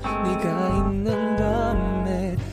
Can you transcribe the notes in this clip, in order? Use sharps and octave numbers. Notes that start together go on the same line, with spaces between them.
G#3 A3 C4
G#3